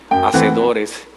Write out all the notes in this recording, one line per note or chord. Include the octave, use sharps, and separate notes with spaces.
F#2 G5
E3 A3 C4 F#5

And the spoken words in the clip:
hacedores